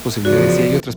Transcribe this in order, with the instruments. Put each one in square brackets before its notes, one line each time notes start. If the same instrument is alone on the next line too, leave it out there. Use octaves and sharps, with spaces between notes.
[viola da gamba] E2 C#3 F3 [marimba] F#4 [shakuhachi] D5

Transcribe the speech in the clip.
posibilidades, sí hay otras